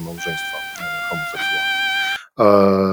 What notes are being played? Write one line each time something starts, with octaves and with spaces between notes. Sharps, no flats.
G5
F5
G5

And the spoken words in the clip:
małżeństwa homoseksualne.